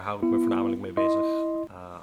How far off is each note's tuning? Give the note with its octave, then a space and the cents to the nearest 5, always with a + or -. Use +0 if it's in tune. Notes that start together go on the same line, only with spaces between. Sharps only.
B3 +0 E4 +35
E4 +0 D#5 +0 C6 +0